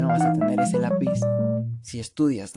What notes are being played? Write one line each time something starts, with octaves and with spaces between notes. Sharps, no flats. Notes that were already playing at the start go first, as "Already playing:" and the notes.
Already playing: E3
F5
D#4 F#5
F5
G#3 E5
F5
F3
B4
G3 C#5
D5
A#2
D5
A3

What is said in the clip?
no vas a tener ese lápiz si estudias,